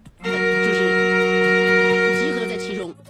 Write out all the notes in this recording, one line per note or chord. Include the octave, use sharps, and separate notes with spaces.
F#3 A#4